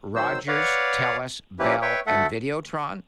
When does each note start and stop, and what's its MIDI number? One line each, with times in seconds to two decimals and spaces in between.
0.16 0.39 51
0.16 0.39 54
0.16 0.39 72
0.16 0.39 88
0.48 1.17 71
0.48 1.17 73
0.48 1.17 74
0.48 1.17 77
0.48 1.17 78
1.59 1.75 53
1.59 1.75 58
1.59 1.75 61
1.59 1.75 64
1.59 1.75 67
1.59 1.75 71
1.82 2.00 71
1.82 2.00 73
1.82 2.00 76
1.82 2.00 79
2.07 2.26 38
2.07 2.26 57
2.07 2.26 69
2.07 2.26 76
2.07 2.26 78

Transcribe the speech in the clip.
Rogers, TELUS, Bell, and Videotron.